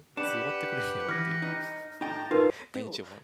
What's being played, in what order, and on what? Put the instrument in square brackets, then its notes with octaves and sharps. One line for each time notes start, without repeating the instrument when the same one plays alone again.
[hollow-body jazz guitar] D4 [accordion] G4 B4 F#5 [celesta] E7
[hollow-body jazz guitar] E3 [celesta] F6 A#6
[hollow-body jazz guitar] D#4
[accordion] A2 A5 A#5 [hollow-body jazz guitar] D#4 G5
[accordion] G#2 D3 [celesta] D#4 A#4 B4 [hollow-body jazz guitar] F4